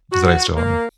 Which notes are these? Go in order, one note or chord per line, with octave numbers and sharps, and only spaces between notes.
F#4
A#3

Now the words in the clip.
zarejestrowany.